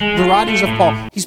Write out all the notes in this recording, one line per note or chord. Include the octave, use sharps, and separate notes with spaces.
G#3
F4
A3
A2